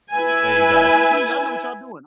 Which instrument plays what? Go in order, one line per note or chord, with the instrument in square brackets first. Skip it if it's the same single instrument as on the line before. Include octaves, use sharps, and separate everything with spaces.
[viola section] E4 B4 E5 G#5